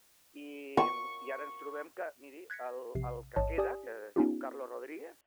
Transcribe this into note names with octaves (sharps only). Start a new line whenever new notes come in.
C#6
F#6 G#6 A#6 B6 C#7
A#1 C3 C7
A1 G#2 C#5 D#5 A5
G4 D5 G#5 A5 D#6
B3 C#4 D#4 F4 G4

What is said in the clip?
i, i ara ens trobem que, miri, el, el que queda, que es diu Carlos Rodríguez,